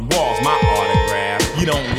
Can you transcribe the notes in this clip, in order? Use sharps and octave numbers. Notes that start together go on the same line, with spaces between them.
A4 A#4 C5 G#5 A#5 A6